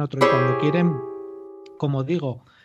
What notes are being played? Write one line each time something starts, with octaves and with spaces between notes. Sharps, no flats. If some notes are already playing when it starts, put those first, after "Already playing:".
E4 G4 G#4 C5 C#5